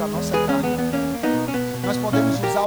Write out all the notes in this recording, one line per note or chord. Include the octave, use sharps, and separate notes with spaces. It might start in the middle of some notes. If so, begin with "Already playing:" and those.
Already playing: G#3
E2
G#3 G#4 B4
E2 C#4
B3
E2
B3
A#3 C#4
A#3
B3 D#4
B2
C#4
B2 B3
B2
B3
B2
A#2 C#4 E4
A#2
G4 A#4